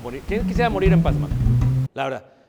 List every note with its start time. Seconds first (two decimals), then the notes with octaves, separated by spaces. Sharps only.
0.28 G3
0.40 F#3
0.55 E3
0.70 D3
0.86 E3
1.08 D3
1.31 C3
1.40 A2
1.46 B2
1.61 C3